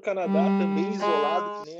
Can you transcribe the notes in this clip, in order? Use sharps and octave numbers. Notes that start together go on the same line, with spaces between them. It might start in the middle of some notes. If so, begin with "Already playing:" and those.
G3
G#3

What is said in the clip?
Canadá, também isolado, que nem